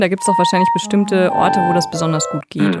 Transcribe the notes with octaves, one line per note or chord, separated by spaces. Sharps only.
A#5
G#3
G1 B3 G5 A5
B4 C5 D5 E5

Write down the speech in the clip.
Da gibt es doch wahrscheinlich bestimmte Orte, wo das besonders gut geht, mhm.